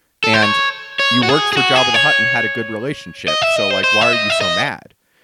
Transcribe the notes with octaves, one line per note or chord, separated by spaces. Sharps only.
A4
C5
C#5
C#5
F#4
G#4
G#4
F#4
G#4
C#5
D#5
E5
D#5
C5
C5
E5
D#5
E5
D#5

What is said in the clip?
and you worked for Jabba the Hutt and had a good relationship. So like why are you so mad?